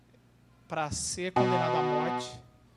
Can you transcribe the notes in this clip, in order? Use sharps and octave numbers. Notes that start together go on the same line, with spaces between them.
B2